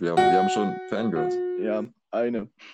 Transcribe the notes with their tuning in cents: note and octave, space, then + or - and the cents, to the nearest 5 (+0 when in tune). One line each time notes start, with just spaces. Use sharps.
F#4 +5
F#4 -45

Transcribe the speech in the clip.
Wir haben, wir haben schon Fangirls. Ja, eine.